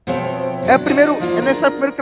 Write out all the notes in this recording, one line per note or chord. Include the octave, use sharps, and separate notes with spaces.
B2 F3 C4 C#5 E5 G5
C3 F#3 D4
D4 D#4 F4 F#4 D5 D#5
F3 A#3 F4
D4 G#4 A#4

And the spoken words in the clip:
É, primeiro, é necessário primeiro que